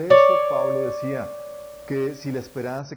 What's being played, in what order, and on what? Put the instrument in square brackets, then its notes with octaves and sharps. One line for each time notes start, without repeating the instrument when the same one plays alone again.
[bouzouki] C#5 D5